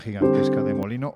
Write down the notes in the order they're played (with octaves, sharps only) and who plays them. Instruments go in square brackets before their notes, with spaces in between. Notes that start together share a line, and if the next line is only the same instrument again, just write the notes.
[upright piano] D3 G3 C4 G4 C5